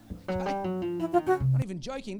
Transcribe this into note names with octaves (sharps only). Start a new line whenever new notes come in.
F3
F#3
G3
F#3
F3
E3 E4
D#3 F4
C#3 F#4
C3